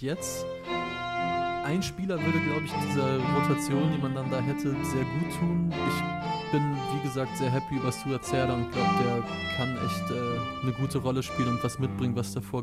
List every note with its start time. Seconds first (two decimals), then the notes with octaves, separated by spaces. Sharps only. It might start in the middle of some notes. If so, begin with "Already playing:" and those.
0.16 F2 C3 F3 C5
0.66 E2 B2 F4
1.17 F2 C3 E3
1.67 A2 E3
2.18 G2 F3 E4
2.69 G2 D3 F3 A4
3.19 F2 D3 F3 D4
3.69 G2 D3 F3 C4
4.20 A2 F3 D4
4.71 E2 D3 F3 E4
5.21 E2 D3 F3
5.71 F2 D3 F3 F4
6.22 A2 E3 A4
6.72 G2 F3 G4
7.23 A2 F3 A4
7.73 A2 E3 G4
8.24 E2 B2 F4
8.74 G2 F3 G4
9.24 F2 E3 E5
9.75 G2 F3 D5
10.25 E2 C3 E3
10.76 E2 D3 F3
11.26 E2 D3 F3 D5
11.78 G2 E3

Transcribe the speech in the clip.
jetzt. Ein Spieler würde, glaube ich, dieser Rotation, die man dann da hätte, sehr gut tun. Ich bin, wie gesagt, sehr happy über Stuart Serda und glaube, der kann echt äh, eine gute Rolle spielen und was mitbringen, was davor